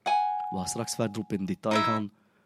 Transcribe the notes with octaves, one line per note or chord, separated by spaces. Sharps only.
F#5 G#5
D#4 E4 E5